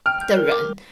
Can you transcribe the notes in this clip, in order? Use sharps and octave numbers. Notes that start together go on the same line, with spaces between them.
G5 F6
G6
A#4
D6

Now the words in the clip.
的人，